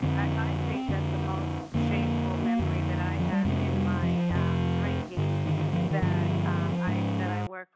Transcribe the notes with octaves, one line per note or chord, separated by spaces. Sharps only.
F2 D3 C4
F2 D3
F2 D3 A#3
F2 D3
F3
G3
F2 C3 G#3
G3
F3
F2 C3
G2 D3
D#3
F3
D#3
G2 D3 F3
G#2